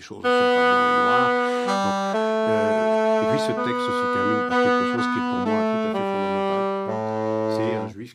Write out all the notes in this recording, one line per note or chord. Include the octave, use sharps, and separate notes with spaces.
B3
G3
A3
B3
B3
B3
A3
G3
A2